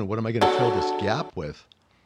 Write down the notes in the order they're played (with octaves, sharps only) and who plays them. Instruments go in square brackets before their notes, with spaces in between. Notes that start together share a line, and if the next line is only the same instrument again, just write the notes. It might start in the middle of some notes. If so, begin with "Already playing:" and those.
[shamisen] F#3 D4 A4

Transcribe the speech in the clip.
And what am I going to fill this gap with?